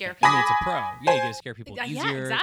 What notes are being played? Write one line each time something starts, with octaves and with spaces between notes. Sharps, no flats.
G#5 B5 D6 D#6 A#6 B6
C5 G#5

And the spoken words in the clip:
scare people. I mean, it's a pro. Yeah, you get to scare people Yeah, yeah, easier.